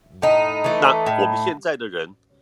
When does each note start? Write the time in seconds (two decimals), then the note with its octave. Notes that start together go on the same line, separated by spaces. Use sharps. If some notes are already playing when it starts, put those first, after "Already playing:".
0.22 A2 D#4
0.64 E3 A3
1.06 A2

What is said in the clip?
嗯那我们现在的人，